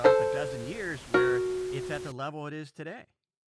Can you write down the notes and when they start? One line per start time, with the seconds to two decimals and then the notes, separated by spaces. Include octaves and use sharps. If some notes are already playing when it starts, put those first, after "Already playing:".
0.04 A4 C5 A5
1.14 F#4 A#4